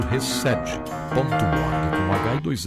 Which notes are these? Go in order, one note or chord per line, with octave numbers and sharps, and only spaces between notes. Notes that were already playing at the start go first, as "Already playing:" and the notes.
Already playing: C2 B2
C2
B2
D#2 D#5
D#3
D#2
D#3
D#2 F5
D#3
D#2
D#3
D2